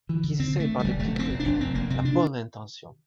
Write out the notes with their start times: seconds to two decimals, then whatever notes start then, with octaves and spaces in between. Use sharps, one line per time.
0.09 D3 E3
0.24 D3
0.40 D3 C4
0.54 D3
0.60 A3
0.70 D3
0.79 E1 G3
0.99 F1 A3
1.14 C3
1.19 C4
1.30 F1
1.40 D4
1.45 F1
1.60 F1 C4
1.74 F1 A#3
1.90 C3 C4
2.05 D4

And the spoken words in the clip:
qu'ils essayent par des petits trucs, la bonne intention.